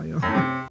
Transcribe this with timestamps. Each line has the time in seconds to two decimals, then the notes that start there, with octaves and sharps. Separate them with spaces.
0.23 F#2
0.29 A2
0.35 C3